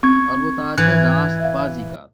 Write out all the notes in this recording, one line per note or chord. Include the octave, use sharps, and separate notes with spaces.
C4 C#6 G#6
G#2 E3 F#6 G#6
E5 F5